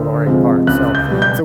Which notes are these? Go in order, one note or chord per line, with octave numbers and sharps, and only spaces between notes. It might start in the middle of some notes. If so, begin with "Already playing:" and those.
Already playing: D2
C3 F3 G#3
C#2 F#6
G6
B2 G3
G6